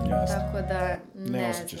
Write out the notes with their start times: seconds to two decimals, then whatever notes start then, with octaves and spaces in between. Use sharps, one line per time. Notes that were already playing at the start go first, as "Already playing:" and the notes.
Already playing: C#2 C#3 F3 A#3 C#5 F5
0.11 D#5 F#5